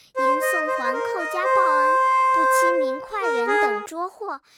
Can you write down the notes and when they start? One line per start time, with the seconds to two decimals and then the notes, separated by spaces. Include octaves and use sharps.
0.17 C5
0.42 D#5
0.67 C5
0.74 D#5
0.82 C5
0.93 A#4
1.18 D#5
1.44 C5
3.22 A#4
3.47 G#4